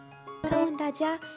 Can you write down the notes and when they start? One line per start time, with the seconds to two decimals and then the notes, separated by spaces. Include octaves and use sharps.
0.44 D#4
0.51 D4 E4